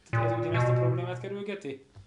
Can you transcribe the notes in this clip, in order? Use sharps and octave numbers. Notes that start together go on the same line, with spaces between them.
A#2
B2